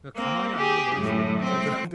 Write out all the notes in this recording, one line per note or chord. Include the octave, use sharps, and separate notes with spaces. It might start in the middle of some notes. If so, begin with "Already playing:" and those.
A#3 C4
G4 G#4
F#2 A2
A3 C4